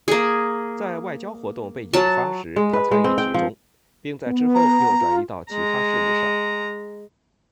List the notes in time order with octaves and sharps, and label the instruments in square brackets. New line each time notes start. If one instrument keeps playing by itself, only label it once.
[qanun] A#3 G#4
F#3 A5
[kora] G#3
B4
G#3
C4
G5
F3
[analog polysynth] B3
[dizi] A#5
[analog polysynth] F4
[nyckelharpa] G#3 A#5